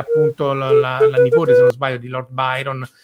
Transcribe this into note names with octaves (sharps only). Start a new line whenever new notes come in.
A#4
A4
A4
B4
A#4
B4